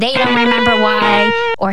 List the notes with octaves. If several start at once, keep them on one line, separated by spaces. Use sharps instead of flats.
A#2 C5
B4
A#4
B4
B4
B2 A#4